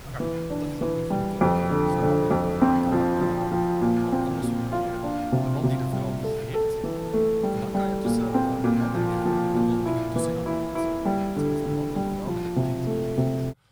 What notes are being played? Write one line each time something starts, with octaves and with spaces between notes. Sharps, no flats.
E3
D4
E3
G3
F2
D3
D3
F2
C4
F3
F3
F3
A#2
C4
A#2
F4
D4
C3
C3
G3
A4
A4
E3
A3
G3
G3
A#2
C4
A#2
F3
F3
A#2
E4
E3
E4
E4
G3
D3
D3
G3
F3
C3
A3
C3